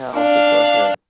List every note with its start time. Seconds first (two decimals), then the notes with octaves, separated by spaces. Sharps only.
0.15 D4 F5